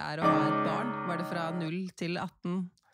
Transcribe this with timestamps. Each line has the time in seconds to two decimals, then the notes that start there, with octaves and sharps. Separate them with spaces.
0.22 C#2 D#4 D5 D6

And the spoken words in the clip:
er å ha et barn. Var det fra 0 til 18